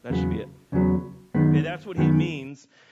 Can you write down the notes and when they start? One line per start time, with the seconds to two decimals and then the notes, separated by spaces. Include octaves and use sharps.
0.10 E2 C#3 F#3 B3
0.72 E2 C#3 F#3 B3
1.34 F#2 D#3 G#3 B3
1.97 F#2 D#3 G#3 B3